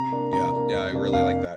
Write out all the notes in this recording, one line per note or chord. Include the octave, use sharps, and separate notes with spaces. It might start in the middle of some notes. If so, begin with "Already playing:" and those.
Already playing: C3 A#5
A#3 D4
C3 A#5
A#3 D4
F2
C3 A#3 D4
F2 F5